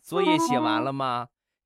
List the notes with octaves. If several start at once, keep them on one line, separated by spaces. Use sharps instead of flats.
G4
D#4
E4
B3
D#4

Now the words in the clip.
作业写完了吗？